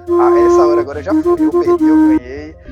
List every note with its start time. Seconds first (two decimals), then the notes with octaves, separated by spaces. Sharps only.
0.08 F4
1.10 D#4
1.24 F4
1.38 D#4
1.53 F4
1.65 F4
1.80 D#4